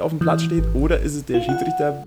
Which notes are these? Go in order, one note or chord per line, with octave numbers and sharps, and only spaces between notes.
E3
G#1
F4
F#5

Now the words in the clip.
auf dem Platz steht, oder ist es der Schiedsrichter,